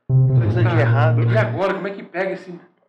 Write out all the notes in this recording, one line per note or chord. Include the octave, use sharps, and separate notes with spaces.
C3
C3
A#2
G#2
A#2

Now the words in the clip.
O que eu tô fazendo de errado? E agora, como é que pega esse